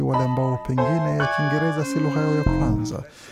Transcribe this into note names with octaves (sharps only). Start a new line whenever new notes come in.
D#5 A5 B5
A4 C5 E5 G#5 C6
D5 G#5 C#6 F#6
C#4 C5
F1 D#4